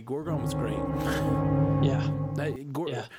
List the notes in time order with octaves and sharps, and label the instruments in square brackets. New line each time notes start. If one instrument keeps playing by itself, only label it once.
[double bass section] G#1 C#2 D3 D#3 C4 C#4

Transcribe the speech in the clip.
Gorgon was great. Yeah. Uh, Gor- Yeah.